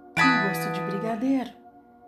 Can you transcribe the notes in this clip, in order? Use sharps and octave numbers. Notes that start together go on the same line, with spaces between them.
E3 F#5 A5 B5 D#6 G#6 D7